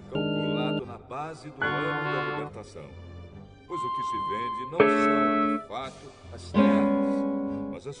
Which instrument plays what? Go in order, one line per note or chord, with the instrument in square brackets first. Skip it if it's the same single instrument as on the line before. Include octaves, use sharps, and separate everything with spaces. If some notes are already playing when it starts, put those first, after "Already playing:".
[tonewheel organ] D#3 G#3 D4 F6
[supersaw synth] D3 [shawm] F4 [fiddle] C#6 [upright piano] F#6
[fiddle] F#4
[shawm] C6
[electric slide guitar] A3 D4 C#5 [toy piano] G#4 [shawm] E5
[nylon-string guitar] G3 G#3 B3 C#4